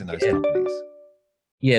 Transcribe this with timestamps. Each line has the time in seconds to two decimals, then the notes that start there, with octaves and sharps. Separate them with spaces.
0.22 G4
0.33 D4
0.44 D5
0.55 F#4
0.66 D5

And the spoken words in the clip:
in those yeah. companies. Yeah,